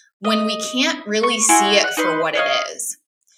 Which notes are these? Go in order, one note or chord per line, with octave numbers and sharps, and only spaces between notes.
D#5
C#6
E4 F#4 G#4 C6
F#5
D#4 B4 C6
C#5 D#5 F5